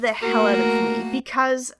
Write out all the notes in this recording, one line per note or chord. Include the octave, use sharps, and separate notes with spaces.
A3 A#3 F#4 A#4